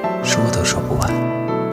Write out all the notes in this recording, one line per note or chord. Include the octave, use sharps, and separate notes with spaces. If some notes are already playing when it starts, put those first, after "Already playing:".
F#3 E5 A5
B2
F#3
A3
B2
B2
B2
B2
F#3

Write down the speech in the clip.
说都说不完。